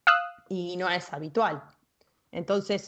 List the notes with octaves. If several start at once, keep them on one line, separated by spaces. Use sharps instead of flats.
F5 D#6 E6 F#6